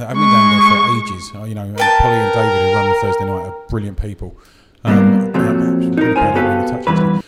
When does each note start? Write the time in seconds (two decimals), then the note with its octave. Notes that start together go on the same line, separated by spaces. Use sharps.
0.13 G#3 C#6
1.78 A#4 B4 G5 A5
4.87 A#2 G3 B3 A#4 F5
5.34 A#2 F3 F#3 A3 C4
5.97 D#4 A#4
6.16 C#2 D3 F4 C5 G#5
6.35 B3 F#4 G4 A4 B4 F5
6.87 E2 G2 E3 B4